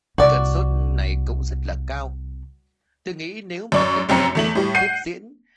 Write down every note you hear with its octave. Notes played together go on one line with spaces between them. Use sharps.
C2 F#4 D5
F#2 D5 C#6
F1 F#2 C4 A#5 C#7
E2 A3 F#7
A2 G3
F#5 G6 C7 D#7